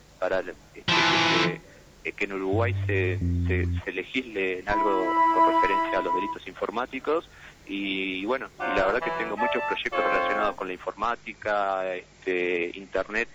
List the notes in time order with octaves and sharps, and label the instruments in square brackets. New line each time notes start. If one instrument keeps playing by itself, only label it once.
[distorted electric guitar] E3 F3
[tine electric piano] G2
F2
[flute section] E4 B5
[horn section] F#3 D4 F4 G4 C5 F#5
F#2 E3
D5 E5 A5
C4 D#4 F4 A4 C5 C#5